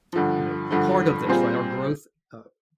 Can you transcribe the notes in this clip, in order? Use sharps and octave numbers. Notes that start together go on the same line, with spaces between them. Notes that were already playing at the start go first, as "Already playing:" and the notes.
G2 D3 F3
G2 D3 F3
A#2 G3 C4 F4 G#4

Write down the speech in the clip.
you know part of this right? Our growth uh,